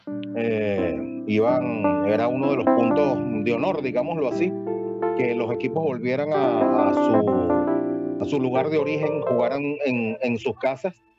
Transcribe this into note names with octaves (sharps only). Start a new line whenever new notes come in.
A#2 G3 D4
C4 E4
G2 E3 G3 D4
D4
C4 E4
C4 E4
F2 D3 G3 D4 F4
A#2 G3 E4 G4
F4 A4
F4 A4
A2 E3 G3
G4
D4 F4
C4 E4
D4
D4
A#2 F3 C4 E4
C4
D4
D4 F4
E4 G4
A2 F3 G4 A#4
A4 C5
A#4 D5
C5 E5